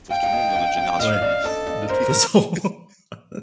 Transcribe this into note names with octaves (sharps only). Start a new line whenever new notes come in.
F5 G5
F5
D#5
F5
F5
D#5 F5
D5
A4 D#5
D#5
A#4 C5